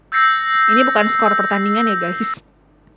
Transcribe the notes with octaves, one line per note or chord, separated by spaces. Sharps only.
E6 G6 A6 A#6 C7 C#7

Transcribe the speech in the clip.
Ini bukan skor pertandingan ya guys.